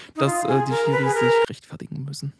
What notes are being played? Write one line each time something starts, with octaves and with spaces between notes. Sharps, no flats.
D#4
F4
G#4
A#4
B4
G#4
A#4